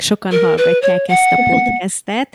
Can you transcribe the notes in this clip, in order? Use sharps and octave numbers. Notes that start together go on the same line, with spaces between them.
A#4
B4
C#5
F#5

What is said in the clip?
sokan hallgatják ezt a podcastet,